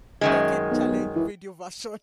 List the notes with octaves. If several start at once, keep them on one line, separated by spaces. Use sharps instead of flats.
F#2 D#3 G#3
B1
E3